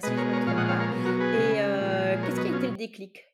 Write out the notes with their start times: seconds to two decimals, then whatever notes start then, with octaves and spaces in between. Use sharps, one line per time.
0.03 B2 G#3 B4 D#5
0.17 A#4 C#5
0.33 A#4 C#5
0.47 A#2 F3 G#3 C#5 F5
0.57 D#5 F#5
0.69 C#5 F5
0.79 A#4 C#5
0.91 B2 F#3
1.05 F#4 A#4
1.20 G#4 B4
1.35 C#3 G#3
1.79 A#2 F3 G#3
2.23 B2 F#3 A#4 C#5
2.37 B4 D#5
2.52 C#4 F4